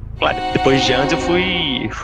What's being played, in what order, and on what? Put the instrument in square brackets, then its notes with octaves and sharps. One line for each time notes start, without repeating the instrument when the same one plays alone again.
[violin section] C4 D#4 F#4 F#5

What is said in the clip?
Claro, depois de anos eu fui,